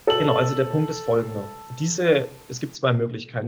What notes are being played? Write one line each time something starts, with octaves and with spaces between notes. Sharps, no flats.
A4 F#7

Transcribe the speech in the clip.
Genau, also der Punkt ist folgender. Diese, es gibt zwei Möglichkeiten.